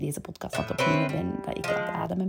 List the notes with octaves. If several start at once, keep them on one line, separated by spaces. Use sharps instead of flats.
A2 E3 E5
C4 C#4 B4 E5
G3
F3 G#3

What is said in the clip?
deze podcast aan het opnemen ben, dat ik aan het ademen